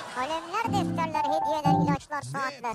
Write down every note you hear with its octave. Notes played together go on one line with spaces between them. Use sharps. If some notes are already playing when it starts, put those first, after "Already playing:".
A#1 A2 A3 C4
A5
G5
A5
A1 G2 D3 F3 G5
A5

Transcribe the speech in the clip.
Kalemler, defterler, hediyeler, ilaçlar, saatler.